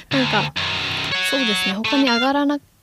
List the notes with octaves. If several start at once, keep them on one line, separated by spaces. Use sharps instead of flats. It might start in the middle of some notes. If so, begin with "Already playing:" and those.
D2
F#2 D#3
C#5 F#5
A3
F5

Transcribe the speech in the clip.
なんかそうですね他に上がらな